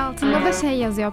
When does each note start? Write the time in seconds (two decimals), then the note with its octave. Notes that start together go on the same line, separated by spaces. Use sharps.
0.24 G#3
0.31 F#3